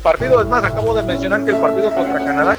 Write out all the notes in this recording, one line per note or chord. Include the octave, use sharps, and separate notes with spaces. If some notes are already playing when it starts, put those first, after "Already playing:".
A2
A2
C#4
A3 E5
E5
C#4 F#5
A3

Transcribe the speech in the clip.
partido, es más, acabo de mencionar que el partido contra Canadá,